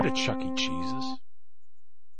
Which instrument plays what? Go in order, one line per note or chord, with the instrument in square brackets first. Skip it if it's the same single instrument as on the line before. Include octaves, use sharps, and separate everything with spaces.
[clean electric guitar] C4